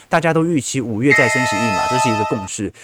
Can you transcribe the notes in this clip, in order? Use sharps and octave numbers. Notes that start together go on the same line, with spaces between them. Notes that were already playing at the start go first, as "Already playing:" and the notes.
D#5 E5 A5 A#6 C7 C#7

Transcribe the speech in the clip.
大家都预期五月再升息一码，这是一个共识。